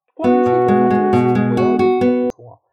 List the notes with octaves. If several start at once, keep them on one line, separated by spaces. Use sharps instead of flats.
B3 F#4
B2
G#3
G#3
B2
G#3
F#4
F#4
B3